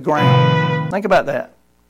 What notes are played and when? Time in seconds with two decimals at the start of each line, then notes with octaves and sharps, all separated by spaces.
0.17 A2 C3 D#3 F3 B4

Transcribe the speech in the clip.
ground. Think about that.